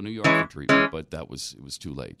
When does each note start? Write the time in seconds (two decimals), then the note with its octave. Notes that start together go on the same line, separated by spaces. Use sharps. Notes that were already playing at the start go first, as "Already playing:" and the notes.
0.24 E3 G#3 C#4
0.69 E3 G#3 C#4